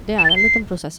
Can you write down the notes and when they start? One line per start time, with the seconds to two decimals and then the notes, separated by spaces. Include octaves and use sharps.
0.19 E7
0.24 A6
0.30 G7
0.36 C7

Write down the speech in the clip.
det är en liten process